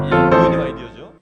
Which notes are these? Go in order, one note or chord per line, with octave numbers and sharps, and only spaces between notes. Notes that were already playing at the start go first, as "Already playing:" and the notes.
Already playing: G1
F2 F4 A4
A1 A4 C5